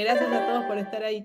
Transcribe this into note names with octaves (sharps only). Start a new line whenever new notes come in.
C5
D5
E4
C#5
G4